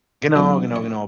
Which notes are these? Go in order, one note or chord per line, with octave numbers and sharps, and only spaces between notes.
E2 D3 F#3
C#5